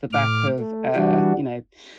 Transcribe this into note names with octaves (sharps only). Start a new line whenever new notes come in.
A2 D6 F6
A3
E3 G3 D4 F#4